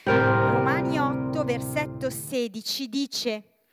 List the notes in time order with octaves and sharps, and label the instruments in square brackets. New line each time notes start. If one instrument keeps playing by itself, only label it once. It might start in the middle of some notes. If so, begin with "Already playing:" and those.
[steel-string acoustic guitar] D2 A2 [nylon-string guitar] C3 G3 [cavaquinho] A#4 G5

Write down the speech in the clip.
Romani 8, versetto 16 dice,